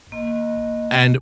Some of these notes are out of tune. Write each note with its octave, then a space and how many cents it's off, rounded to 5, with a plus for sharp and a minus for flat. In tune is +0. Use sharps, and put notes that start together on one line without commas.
A#3 +0 D#5 +0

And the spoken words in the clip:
And